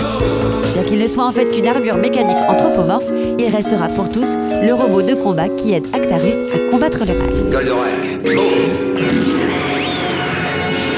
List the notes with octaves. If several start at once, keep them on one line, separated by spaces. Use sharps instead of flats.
C#4 F4 G#4 B4
C#4 F4 G#4
A#3 F4 G#4 A#4
B4
A#3 F4 G#4 C#5
G#5
F#5
F5
D#5
A#3 D#4 F#4 C#5
A#3 D#4 F#4
A#3 D#4 G#4 F5
A#3 D#4 G#4 F#5
D#5
C#4 F#4 C#5
C#4 F#4
B3 F4 G#4 C#5
B4
B3 F4 G#4 B4
C#4 F#4 B4
C#4 F#4
C#4 F#4 A#4
B4
C#4 F#4
C#4 F4 G#4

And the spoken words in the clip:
Bien qu'il ne soit en fait qu'une armure mécanique anthropomorphe, il restera pour tous le robot de combat qui aide Actarus à combattre le mal. Goldorak.